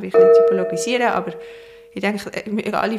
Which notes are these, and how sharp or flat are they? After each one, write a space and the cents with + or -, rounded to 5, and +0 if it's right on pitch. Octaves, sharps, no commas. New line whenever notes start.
A#4 +0 E5 +0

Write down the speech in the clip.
ein bisschen typologisieren, aber ich denke, wir alle